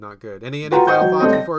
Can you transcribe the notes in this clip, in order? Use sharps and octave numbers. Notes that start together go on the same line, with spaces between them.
F4 F#4 B4 F#5 G5 A#5
C5 D#5 F#5 G5 C#6 G6
F#3
G2 A3 C4 C#4 D#5
A#6